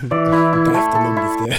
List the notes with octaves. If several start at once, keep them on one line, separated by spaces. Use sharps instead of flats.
E3 D5
E4
E4
A3
A4
E4